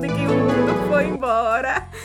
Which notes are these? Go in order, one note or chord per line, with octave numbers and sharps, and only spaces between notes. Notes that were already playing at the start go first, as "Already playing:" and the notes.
Already playing: E3
A2 B4 D5
B3 A4 C#5
E3 G#4 B4
F#3 G#4 B4
F#4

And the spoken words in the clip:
de que o mundo foi embora,